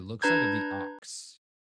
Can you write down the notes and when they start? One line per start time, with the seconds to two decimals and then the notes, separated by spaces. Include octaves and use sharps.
0.22 D4 B4 A#5 G6 G#6